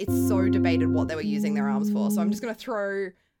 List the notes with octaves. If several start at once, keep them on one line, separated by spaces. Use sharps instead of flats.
G2 C4 F4
G#3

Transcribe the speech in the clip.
It's so debated what they were using their arms for. So I'm just gonna throw